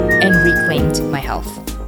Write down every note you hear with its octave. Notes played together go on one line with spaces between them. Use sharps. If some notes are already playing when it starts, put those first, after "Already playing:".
Already playing: G#2 F3 A#3 D#4 F#4
A#6
A6
G#6
D#3 G#3 B3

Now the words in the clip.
and reclaimed my health.